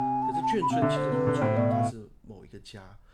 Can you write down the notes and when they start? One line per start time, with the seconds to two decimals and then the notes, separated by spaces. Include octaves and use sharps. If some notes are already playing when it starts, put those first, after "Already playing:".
Already playing: C3 G#5
0.22 A5
0.33 G#5
0.42 A5
0.62 B5
0.70 C3 F5
0.82 D3 E5
0.97 C5
1.12 C3 B4
1.27 D3
1.38 D5
1.41 A2 C5
1.56 B2 D5
1.71 F5